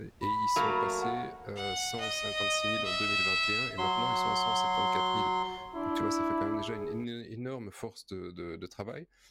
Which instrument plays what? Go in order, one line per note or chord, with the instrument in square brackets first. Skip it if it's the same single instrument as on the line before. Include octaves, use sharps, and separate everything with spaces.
[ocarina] B5
[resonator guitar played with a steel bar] F#3 A3 A#3
[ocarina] F#5
[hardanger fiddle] F#5
D#5
E5
[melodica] F#3 C6
[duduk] D4 [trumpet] E4
[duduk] G#4